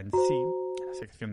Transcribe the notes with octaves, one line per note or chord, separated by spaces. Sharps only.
F#4 C5 A#5